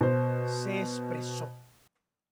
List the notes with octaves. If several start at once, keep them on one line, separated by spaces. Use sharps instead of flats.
B2 C5